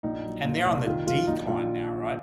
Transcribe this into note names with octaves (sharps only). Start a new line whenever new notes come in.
A#1 D#4
F#3
A#2
C2
D#3 F4
F#3 F4
A#1 D#4
A#1 F4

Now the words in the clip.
and they're on the decline now, right?